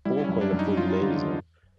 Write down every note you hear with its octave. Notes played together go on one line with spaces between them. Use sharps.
G3 E4
F#2 C#4
D4
F#2
D#4
F#2 F4
D3